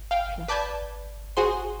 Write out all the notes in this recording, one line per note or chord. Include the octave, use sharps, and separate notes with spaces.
F5 G5
B4 D5 A5 G6 G#6 B6
F#4 G#4 C5 C6